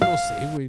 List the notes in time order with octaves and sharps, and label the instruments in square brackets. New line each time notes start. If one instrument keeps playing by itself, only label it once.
[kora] F5